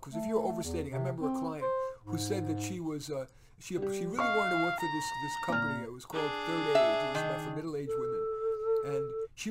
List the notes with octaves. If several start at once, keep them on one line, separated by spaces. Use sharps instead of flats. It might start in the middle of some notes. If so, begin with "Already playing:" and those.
A3
E2
C3
C4
C5
G#2
G3 G4
D#5 F5 C#6
A#5
A#2 F6
D4 G#4
E5
D#3
A4